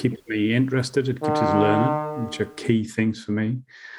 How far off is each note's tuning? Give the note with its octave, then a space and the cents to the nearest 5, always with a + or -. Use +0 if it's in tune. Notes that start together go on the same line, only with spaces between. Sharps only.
D#3 -45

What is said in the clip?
keeps me interested. It keeps us learning, which are key things for me,